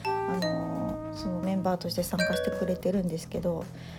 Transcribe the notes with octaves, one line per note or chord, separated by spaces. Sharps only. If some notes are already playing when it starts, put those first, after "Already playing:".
G4 A5
D#4 D#5
C#5 D#5 G6 D7
B4